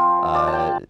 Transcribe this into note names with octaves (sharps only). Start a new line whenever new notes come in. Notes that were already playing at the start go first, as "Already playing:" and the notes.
Already playing: F3 C4 F4
D5
A5
G5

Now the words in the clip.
uh,